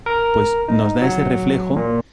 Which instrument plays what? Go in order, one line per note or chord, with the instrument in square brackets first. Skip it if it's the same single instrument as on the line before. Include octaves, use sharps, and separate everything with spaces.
[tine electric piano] A#4
D#4
F#3
A#2